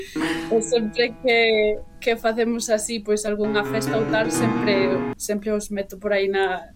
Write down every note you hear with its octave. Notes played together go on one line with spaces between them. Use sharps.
D#3
E3
C#3
C3
D3
D#3
E3
B2
A#2
B2
C#3